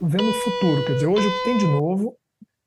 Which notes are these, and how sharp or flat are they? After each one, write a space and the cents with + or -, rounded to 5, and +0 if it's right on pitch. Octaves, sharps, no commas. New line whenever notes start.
B4 -10
B4 +40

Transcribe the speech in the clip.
vendo o futuro. Quer dizer, hoje o que tem de novo